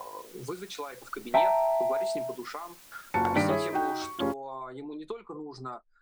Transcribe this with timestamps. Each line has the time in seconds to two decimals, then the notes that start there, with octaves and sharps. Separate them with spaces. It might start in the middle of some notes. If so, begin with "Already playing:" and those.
1.34 E5 G5 A5 A#5
3.14 F#1 F4 F#4 A5 C#7
3.35 G2 D#3 D5 B6 D7
3.49 E4 G#4 C#5
3.73 D#4 F#4 G5
4.02 C#6
4.19 F1 C#4 F4